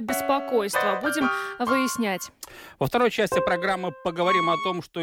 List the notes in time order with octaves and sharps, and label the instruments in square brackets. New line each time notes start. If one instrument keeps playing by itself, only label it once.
[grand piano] C#4 E5 F#5
B4 C5 D5 D#5 F#5 A6
D5 F6 G6
G4 G5 C#6 D#6 F6
C6 C#6 F6
C5
[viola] C#6